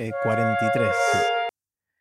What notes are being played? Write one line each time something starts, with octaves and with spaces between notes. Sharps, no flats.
C#5 F5
C#5 F5
A#4
G#4
A#4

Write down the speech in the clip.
43. Eh, sí.